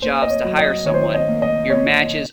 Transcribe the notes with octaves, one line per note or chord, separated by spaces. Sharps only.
A#3 C5
D#5
C#5
F#3
D#5
D#3 C#5
C5
C#5
D#5
A#3
D#5
A#3 C#5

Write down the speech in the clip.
jobs to hire someone, your matches